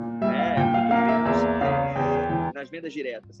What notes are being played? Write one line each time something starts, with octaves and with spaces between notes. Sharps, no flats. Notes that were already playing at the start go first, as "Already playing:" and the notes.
Already playing: A#2
G3 E5
F5
A#2 G5
F5
A#3 F5
E5
E2 E5
C#3 F5
E2 G5
G5
E3 G5